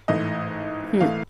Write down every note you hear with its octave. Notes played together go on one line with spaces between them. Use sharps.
A1 G#2 E3 A3 D#5
E3 A3 F5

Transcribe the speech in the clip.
Hmm.